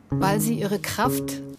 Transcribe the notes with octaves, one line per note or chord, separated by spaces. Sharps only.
C#3
D#3
C#3